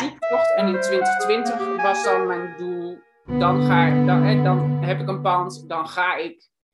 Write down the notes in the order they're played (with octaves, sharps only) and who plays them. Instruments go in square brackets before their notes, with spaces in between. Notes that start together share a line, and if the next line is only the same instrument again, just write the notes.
[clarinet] E5
G3
C5
F#5
G#4
A#3
G4
G#5
A#4
[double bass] D3 B3